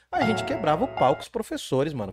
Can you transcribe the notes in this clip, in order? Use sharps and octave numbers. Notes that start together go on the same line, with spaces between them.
F#5
B1 A2 F#3 F5
E5
E5
D#5
E5
F5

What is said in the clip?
A gente quebrava o pau com os professores, mano.